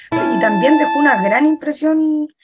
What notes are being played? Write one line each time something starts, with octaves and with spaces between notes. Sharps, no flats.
C#4 E4 A5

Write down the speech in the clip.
y también dejó una gran impresión